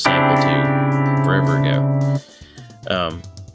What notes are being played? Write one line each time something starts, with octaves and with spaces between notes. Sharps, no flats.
C#3 C4 D4 E4 G4